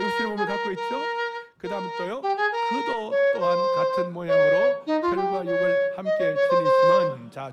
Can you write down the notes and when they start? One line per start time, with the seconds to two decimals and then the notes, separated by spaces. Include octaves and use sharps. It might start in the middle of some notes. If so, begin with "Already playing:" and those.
Already playing: A#4
0.36 G#4
0.46 A#4
0.75 A#4
1.64 A#4
2.22 G4
2.36 G#4
2.51 A#4
3.10 C#5
3.33 A#4
3.39 C5
4.28 C#5
4.86 D#4
5.02 F4
5.16 G4
5.45 C#5
6.05 D#5
6.18 C#5
6.34 C#5
6.48 C5
6.63 C5